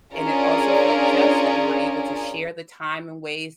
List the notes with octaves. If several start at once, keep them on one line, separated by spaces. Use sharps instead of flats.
C#4 D4 F4 G#4 A#4 D5